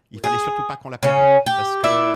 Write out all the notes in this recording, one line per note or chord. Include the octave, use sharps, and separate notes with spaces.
G#4
C#3 C#4
G4
E4 D5 E5